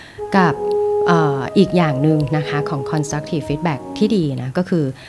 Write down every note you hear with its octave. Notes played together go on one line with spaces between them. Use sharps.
G#4
G#2 F#3 B3 G#4
C#3 F#3 A3 C#4
D#5
F#2 E3 A3 C#4 D#5
B4
A2 G#3 B3 G#4
G#4
D#2 D#3 G#3 C#4 D#4
D#4
D#2 D#3 F#3 C#4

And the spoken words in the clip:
กับอ อีกอย่างหนึ่งนะคะของ constructive feedback ที่ดีนะ ก็คือ